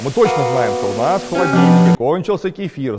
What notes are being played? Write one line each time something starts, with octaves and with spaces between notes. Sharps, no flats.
A#3 B3 F#4
C#4 G4
F3 B3 D4 G4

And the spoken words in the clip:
Мы точно знаем, что у нас в холодильнике кончился кефир.